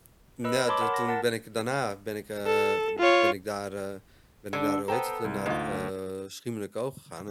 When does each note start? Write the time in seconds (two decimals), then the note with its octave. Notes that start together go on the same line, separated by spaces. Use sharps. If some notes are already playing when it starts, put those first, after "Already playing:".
0.44 B4 D#5 B5 E6
0.68 C#5 A5 B5 C6 D6
0.81 A#4 F#5
0.94 A#6
1.08 A#4 F#5 A5 A6
2.46 A4
2.99 F4 C#5
4.53 D3 D4
4.88 B3 A4 C5 G5 A#5
5.24 C2
5.46 D2 G#2 F4